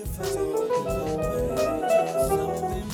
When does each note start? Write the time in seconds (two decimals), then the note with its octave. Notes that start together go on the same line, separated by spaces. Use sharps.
0.20 C3 F#4
0.36 D#3 G4
0.52 E2 A4
0.68 E2 B4
0.85 C3 E5
1.00 D#3
1.17 E2 D#5
1.33 E2
1.49 C3 E5
1.57 D#5
1.65 D#3 E5
1.81 E2 F#5
1.88 E5
1.96 E2 F#5
2.13 C3 E5
2.29 D#3 G4
2.45 E2 F#4
2.61 F#4